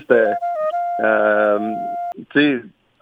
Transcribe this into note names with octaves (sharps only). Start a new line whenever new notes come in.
C5
F5
F5
D#5
F5
F5
D#5
F5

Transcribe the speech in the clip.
C'était, euh, tu sais,